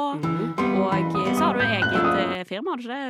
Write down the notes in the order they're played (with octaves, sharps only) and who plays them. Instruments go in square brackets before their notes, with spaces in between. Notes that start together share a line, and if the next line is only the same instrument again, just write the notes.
[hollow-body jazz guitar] E3 [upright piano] E6
[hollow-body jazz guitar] G3 B3 [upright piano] C6
[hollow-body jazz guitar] E3 [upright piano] B5
[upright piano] D#6
[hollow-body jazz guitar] G3 B3
[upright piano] D#6
[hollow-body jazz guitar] A2 [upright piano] G6
[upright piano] F#6
[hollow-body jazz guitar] F3 A3 D4 F4 [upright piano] E6
[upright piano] D#6